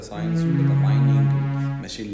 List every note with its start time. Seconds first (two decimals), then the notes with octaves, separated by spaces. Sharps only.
0.13 E3
0.43 C#3